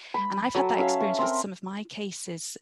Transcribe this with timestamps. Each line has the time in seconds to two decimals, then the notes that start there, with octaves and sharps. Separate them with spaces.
0.14 B5
0.55 F#3 A4
0.78 C#4 E5 F5
1.00 C#6
1.19 C4 A#4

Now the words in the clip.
Mm. And I've had that experience with some of my cases.